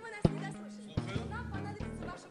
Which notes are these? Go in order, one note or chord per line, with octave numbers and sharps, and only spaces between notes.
D#3 G#3 C4
G#3
G2 A#2 D#3
D#2 A2 C3
G2 C#3 E3
D#1 D#2 A3